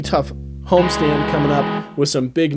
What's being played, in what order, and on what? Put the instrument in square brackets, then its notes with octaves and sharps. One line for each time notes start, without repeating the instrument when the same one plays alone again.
[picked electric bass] C#2
[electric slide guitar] E3 G#3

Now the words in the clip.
tough homestand coming up with some big